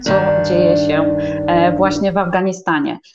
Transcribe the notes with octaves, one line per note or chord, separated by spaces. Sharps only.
G2 D#3 D4